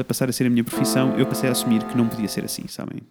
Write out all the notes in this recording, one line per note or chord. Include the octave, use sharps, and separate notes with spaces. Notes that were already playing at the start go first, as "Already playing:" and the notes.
C3 F3 A3 B3 E4